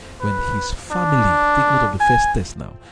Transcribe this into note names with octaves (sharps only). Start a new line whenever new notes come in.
B4
D4
G#5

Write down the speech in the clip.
When his family, take note of the first test now,